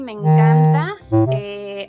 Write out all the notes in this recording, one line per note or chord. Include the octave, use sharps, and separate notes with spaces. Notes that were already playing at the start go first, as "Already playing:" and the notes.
D#3
A2
C3